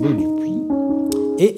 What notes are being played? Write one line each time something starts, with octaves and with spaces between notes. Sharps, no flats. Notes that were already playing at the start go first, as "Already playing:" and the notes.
Already playing: D#4
D#4
C#4
D#4
G#4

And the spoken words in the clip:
l'eau du puits, et